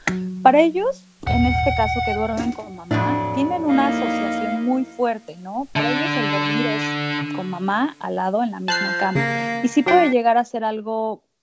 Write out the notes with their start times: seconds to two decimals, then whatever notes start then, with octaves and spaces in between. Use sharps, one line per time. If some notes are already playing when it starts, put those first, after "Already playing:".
0.09 F#3
1.27 D#1 G#1 F#5
2.91 F2 A2 F#3 D4 E5 D#7
3.69 A#3 D#4 E4 F5
5.76 D3 D4
8.68 F3 A5 F#6 C7
9.15 C#3 A#3
9.86 F#3 D4 G5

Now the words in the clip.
Para ellos, en este caso que duermen con mamá, tienen una asociación muy fuerte, ¿no? Para ellos el dormir es con mamá al lado en la misma cama. Y sí puede llegar a ser algo